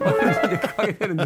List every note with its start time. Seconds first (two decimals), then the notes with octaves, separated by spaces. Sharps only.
0.01 C#5
0.10 A4
0.19 G#5
0.28 F5
0.37 E5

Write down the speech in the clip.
막 이러면서 이제 가게 되는데.